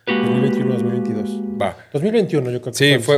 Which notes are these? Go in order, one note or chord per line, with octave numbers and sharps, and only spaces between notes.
G#3 A#3 F#4 G4 B4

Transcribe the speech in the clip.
2021-2022? Va. 2021, yo creo que Sí, fue.